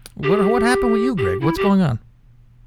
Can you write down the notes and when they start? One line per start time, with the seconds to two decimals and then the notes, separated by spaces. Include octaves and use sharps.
0.23 G4
1.18 G4
1.41 E4
1.57 G4